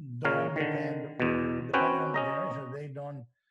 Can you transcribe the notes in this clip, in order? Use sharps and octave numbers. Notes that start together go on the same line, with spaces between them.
A#2 C#3 A#4 C#5 F5
D3 D#3
E2 B2
C4 C#4 F#4 B4 C#5 G5
C#4 D#5 A#5